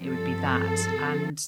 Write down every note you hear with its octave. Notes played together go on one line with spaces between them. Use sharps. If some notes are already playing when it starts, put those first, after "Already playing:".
Already playing: G2 F3 C4
A4
C3 F3 C4